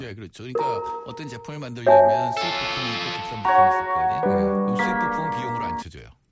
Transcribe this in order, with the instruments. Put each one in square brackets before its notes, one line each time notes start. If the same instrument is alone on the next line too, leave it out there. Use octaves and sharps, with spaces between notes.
[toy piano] A#4 A#5
C#5 E5 G#5 A5
[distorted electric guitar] F4 A4
[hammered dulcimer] F#4 C#5 [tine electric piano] A#5
[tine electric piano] G3 B4 [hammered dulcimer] D4
[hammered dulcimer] A#3 [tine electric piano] B6